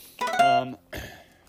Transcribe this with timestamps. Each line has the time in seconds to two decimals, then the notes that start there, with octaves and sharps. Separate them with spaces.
0.21 B4
0.27 E5
0.33 F#5
0.39 F5